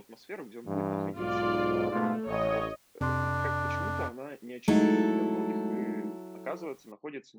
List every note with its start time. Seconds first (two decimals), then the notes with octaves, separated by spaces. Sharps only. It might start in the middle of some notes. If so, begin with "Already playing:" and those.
0.67 G2 E3
1.17 B1 G#2 F4 D5
1.91 G#2 B2 A3 F4
2.28 A1 C#5 D#5
3.01 F2 C3 D4 C6
4.68 F#3 G#3 A3 D#4 E4 A4